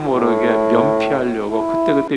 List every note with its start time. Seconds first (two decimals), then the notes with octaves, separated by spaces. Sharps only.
0.13 A2
1.51 E4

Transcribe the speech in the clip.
모르게 면피하려고 그때그때